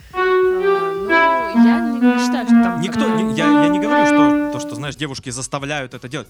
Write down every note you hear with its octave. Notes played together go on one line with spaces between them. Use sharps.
F#4
G4
E4
A#3
B3
A#3
A3
D4
D4